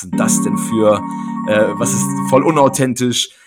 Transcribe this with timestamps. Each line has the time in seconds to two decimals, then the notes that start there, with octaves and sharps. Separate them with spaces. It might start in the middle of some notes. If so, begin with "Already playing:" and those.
0.13 E3 G3 A#3 C#4 A#5
0.21 C#6
0.30 A#5
0.37 C#6
0.45 A#5
0.53 C#6
0.62 A#5
0.71 C#6
0.79 A#5
0.86 C#6
0.95 A#5
1.03 C#6
1.11 A#5
1.19 C#6
1.28 A#5
1.36 C#6
1.44 A#5
1.52 C#6
1.61 A#5
1.68 C#6
1.77 A#5
1.80 C#3 G3 C#4 C#6
1.94 A#5
2.01 C#6
2.09 A#5
2.18 C#6
2.25 A#5
2.34 C#6
2.42 G5 A#5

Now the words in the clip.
sind das denn für, äh, was ist voll unauthentisch,